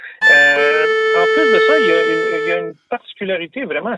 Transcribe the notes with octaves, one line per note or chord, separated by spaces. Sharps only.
A5
A4